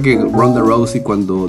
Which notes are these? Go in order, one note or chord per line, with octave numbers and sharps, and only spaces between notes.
A#3 C#4 E4
B2 D#5 G5
A#3 C#4 E4
A#2 C#5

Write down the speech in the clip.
que Ronda Rousey cuando